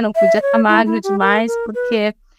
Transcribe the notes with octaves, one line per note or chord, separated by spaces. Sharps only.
E5
D#5
C#5
E4
E4
G4
A#4
A#4
B4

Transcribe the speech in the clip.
Não podia estar magro demais, porque